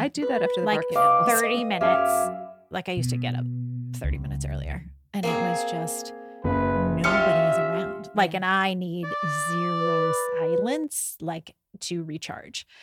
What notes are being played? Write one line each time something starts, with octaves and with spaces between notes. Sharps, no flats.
B4
D#5 F5 G5 D6
D#5
F#2 G#4 E5 F5 D6
B2
C#2
A#3 C4 G#4
F#1 B4
C#4 F4 G4 E5 C6 F6 C#7
D5
B4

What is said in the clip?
I do that after the like barking animals. 30 minutes. Like I used to get up 30 minutes earlier and it was just nobody is around. Like, Yeah. and I need zero silence, like to recharge.